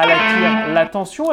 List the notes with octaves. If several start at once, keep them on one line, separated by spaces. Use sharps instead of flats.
A#4
F#4
F4
A3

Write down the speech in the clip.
elle attire l'attention,